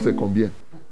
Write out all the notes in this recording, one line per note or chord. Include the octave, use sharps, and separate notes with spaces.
A3 C4 E4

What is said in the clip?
c'est combien?